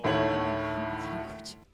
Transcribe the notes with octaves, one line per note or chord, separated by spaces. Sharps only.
D2 A2 D#3 A3 C#5 F#7